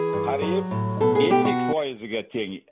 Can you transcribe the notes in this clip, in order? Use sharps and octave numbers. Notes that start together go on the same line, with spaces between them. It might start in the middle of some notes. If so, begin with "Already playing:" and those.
Already playing: E3 G#4
G2
F#3
A2
B2 A4
G#4
B2 G4
F#4